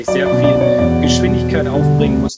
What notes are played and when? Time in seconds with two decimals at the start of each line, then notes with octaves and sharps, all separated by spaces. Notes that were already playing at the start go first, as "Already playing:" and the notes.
0.08 F#3 D5
0.26 D5
0.32 B2
0.44 D5
0.55 B2
0.61 C#5
0.79 E2 D5
1.04 B2
1.27 B2
1.50 G3
1.74 D3
1.98 D2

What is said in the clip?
ich sehr viel Geschwindigkeit aufbringen muss,